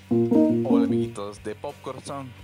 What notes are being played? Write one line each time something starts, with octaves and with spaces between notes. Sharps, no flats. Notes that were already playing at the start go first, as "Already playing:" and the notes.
A#2
A#3 D#4
A#2
A#3 C#4
A#2